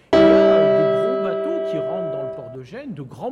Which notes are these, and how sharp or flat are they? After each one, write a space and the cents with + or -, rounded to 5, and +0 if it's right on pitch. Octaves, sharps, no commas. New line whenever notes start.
G3 +0 E4 -30